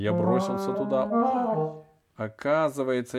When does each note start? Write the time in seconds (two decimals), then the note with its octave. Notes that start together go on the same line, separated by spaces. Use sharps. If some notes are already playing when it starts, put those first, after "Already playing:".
0.08 F3
0.25 F#3
0.42 G3
0.76 G#3
1.11 A#3
1.23 C4
1.34 B3
1.46 A3
1.54 D#3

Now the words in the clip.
Я бросился туда. Ой! Оказывается,